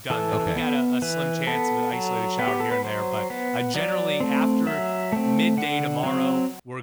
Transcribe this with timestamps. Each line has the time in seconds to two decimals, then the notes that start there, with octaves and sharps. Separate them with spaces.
0.10 E3 A4
0.56 B3
1.02 E3 B4
1.47 B3 A4
1.93 F#3
2.39 B3
2.48 G4
2.60 A4
2.72 B4
2.84 F#3 C5
3.30 B3
3.75 F#3 D5
4.20 A3 C4
4.66 F#3 E5
5.12 A3 C4
5.57 D3 F#5
6.03 F#3 C4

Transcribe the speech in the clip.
done then. Okay. We got a, a slim chance of an isolated shower here and there, but uh, generally after midday tomorrow, we're